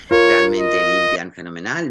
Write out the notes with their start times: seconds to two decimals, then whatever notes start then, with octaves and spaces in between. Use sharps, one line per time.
0.11 F4 A#4 C#5
0.60 D#5